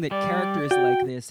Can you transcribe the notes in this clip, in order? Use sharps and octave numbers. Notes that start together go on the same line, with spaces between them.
G3 D5
F#4 G5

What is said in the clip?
that characters like this